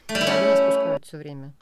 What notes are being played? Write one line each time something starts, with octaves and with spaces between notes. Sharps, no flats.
A3
G3
E4
C#4